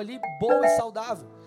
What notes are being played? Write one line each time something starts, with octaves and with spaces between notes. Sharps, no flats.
G5
D4 B4 D5
E5 G5 G#5